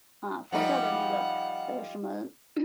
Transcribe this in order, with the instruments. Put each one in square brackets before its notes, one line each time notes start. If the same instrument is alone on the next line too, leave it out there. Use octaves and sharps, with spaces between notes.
[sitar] F3 G3 D#4 [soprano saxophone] F#5